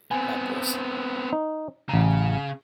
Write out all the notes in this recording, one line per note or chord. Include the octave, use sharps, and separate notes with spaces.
B3 C4 G#5
D#4
A1 C#3 A#5